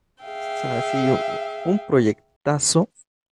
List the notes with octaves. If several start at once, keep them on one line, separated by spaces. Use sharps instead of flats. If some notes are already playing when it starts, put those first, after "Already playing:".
G#4 E5 F5 G5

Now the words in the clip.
sea, sí, un proyectazo.